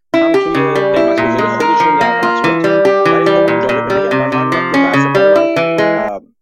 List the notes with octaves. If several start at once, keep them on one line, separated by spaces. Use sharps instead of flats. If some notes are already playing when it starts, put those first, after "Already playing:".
E4
G4
C#3
G3
E4
A#2
G#3
A#4
F3
A#3
F4
E3
G3
G4
E3
G3
A#2
A#2
G3
C3
C3
F3
C#4
C#3
G3
E4
E3
G#3